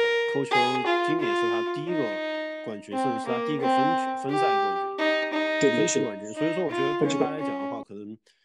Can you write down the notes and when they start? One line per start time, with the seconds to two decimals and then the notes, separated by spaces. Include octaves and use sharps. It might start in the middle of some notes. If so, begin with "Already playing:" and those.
Already playing: A#4
0.51 G#4
0.86 F4
1.20 F4
1.88 D#4
2.92 C4
3.26 A#3
3.60 C4
4.29 G4
4.98 D#4
5.33 D#4
6.36 D#4
6.70 F4
7.05 C#4
7.39 C#4